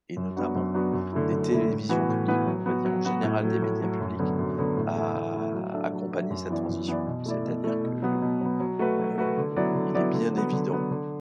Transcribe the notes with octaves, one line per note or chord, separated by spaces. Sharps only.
F#2
F#3 B3 D4 F#4
F#2
F#3 B3 D4 F#4
F#2
D3 A3 E4
F#2
D3 A3 E4
A2
E3 B3 F#4 B4
A2
E3 B3 F#4 B4
F#3
B3 F#4
F#3
B3 F#4
A2
F#3 A3
A2
F#3 A3
F#2
D3 F#3 B3
F#2
D3 F#3 B3
A2
A3 E4
A2
A3 E4
F#3
D4 A4 E5
F#3
D4 A4 E5
F#2
E3 B3 E4 D5
F#2
E3 B3 E4 D5
B2
A3 E4 D5
B2
A3 E4 D5
B2
F#3 B3
B2
F#3 B3
F#3
A3 F#4 B4
F#3
A3 F#4 B4
D3
F#3 B3 E4 D5
D3
F#3 B3 E4 D5
D3
F#3 B3
D3
F#3 B3
D3